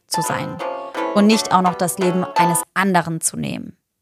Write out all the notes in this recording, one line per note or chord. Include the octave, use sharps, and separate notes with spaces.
A5
B2 G#3 C4
C3 F3 A#3 C#4
C3 E3 A3 C#4
D3 F#3 A3
B2 G3
D3 F#3 A3 C#4
C3 E3 B3 A5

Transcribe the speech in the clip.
zu sein und nicht auch noch das Leben eines anderen zu nehmen.